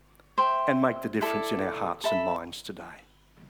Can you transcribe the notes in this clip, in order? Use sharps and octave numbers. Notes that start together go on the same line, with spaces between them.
C5 E5 G5
E4 A4 D5
A4 E5 B5